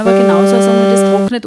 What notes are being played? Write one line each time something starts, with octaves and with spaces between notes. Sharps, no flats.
G3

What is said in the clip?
aber genauso sagen, das trocknet